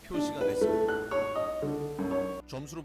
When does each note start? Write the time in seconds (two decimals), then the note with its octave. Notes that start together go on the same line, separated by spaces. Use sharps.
0.14 D4
0.41 B4
0.61 A3
0.88 F#6
1.11 C#5
1.35 D#5
1.62 D3
1.98 F#2
2.11 C#5